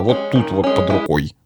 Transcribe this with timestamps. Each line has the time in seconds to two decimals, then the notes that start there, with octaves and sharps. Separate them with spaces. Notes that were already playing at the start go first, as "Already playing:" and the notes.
Already playing: G4
0.09 G#3 C#4
0.36 D#3
0.64 G#3 C#4
0.90 G#3 E4